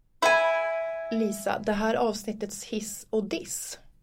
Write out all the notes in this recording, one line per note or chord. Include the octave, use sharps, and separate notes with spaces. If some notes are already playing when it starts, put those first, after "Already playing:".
E4 G#5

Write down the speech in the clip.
Lisa, det här avsnittets hiss och diss.